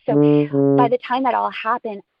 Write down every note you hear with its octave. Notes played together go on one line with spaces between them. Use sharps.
D3
C#3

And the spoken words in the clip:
So by the time that all happened,